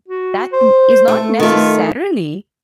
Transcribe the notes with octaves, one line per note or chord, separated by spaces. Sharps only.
F#4
C5
A3
D#3 A3 F4